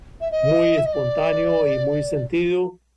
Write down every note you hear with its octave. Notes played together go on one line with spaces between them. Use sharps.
E5
D#5
E5
D#5
D5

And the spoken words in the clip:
muy espontáneo y muy sentido